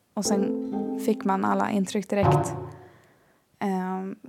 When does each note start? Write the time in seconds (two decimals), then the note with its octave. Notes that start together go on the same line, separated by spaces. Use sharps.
0.25 A3 C4 F4 A4 B4
0.72 G#3 C4 A4 G5
2.23 F#2 A#2 D3 F3 F#3